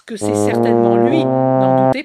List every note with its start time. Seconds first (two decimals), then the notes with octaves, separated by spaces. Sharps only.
0.22 G#2
0.51 A#2
1.10 C3